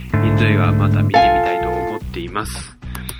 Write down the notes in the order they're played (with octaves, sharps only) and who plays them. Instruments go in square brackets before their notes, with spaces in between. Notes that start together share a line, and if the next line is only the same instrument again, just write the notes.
[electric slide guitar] G#2 D3 A3
[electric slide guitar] F4 A4 [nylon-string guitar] F5 G#5